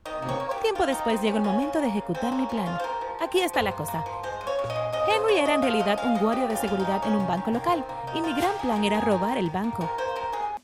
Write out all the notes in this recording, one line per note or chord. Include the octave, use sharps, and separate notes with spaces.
D#3 D#5
A#3
C#5
A#3
G4
D#3
D#3 F4
A#3 D#4
D#3 C4
D#3 C#4
C#3 C#4
C#3
A#3
C#3
C#3 C4
A#3 C#4
F3 C#4
C#3 F4
C5
C3 A#4
F3
C3
F3
C3 C5
A#3
A#3
F3
G#3 C5
C#3
C#5
C#3
D#5
G#3
C#3 D#5
C#3 C5
C#3 C#5
G#3 D#5
F3 F5
C#3 D#5
G#3 F5
C#3 D#5
C#3 G4
C#3
F4
C#3
D#4
G#3
A#3 C#4
D#3
D#3
A#3
D#3 C4
A#3
D#3 D#4
D#3 F4
A#3 G4
A#3 G#4
D#3 A#4
D#3 G#4
D#3 A#4
D#3
D#3
A#3
C3 A#4
A#3 C5
C3 A#4
C3 G#4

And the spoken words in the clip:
Un tiempo después llegó el momento de ejecutar mi plan. Aquí está la cosa. Henry era en realidad un guardia de seguridad en un banco local, y mi gran plan era robar el banco.